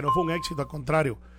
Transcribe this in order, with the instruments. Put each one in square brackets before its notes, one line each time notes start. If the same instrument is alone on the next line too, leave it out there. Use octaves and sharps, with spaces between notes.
[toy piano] C6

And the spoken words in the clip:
no fue un éxito, al contrario,